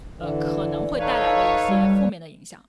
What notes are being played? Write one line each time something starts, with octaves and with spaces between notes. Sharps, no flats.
D3 E3
D#4 A4 B4 C#5 F5
G3